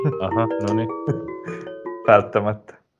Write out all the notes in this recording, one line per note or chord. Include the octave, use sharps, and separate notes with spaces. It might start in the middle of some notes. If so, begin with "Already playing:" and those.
Already playing: G4
A#4
E4
B4 D5
E4
G#4
C#5
F#4
A4
C#5
F4
A4